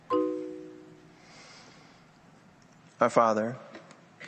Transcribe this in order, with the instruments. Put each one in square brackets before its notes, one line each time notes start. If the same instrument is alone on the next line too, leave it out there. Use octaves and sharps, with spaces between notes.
[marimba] D#4 F#4 B4 C6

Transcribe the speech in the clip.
Our Father,